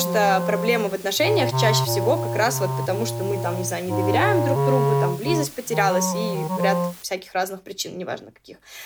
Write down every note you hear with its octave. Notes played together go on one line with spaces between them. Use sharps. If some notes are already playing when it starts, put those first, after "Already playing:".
Already playing: F3
A#2
C3
A#2
C#3
C3
A#2
G#2
A#2
C#3
C#3
D#3
F#3
F3
D#3
F#3
F3